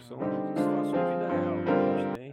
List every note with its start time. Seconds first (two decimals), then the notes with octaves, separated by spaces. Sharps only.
0.20 D3 G3 C4 D#4 G4
0.56 D3 G#3 D4 F4 C5
0.93 F3 C4 F4 G#4
1.29 G2 F3 C4
1.66 D3 G3 C4 F4 A#4